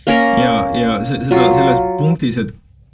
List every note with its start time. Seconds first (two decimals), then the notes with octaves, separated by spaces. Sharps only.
0.07 A#3 C#4 A#4 A#5
1.31 F#3 F4